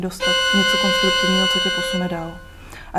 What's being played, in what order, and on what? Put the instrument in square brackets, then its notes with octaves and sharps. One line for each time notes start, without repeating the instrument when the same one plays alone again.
[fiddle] C5 F#6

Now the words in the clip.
dostat něco konstruktivního, co tě posune dál. A